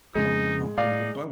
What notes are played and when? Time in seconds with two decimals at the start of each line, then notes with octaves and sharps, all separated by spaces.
0.15 F2 C#3 G#3 D#4
0.78 A2 D#4 D5 F5